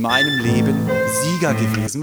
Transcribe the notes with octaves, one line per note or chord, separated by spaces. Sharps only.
A6
A1
C5
A2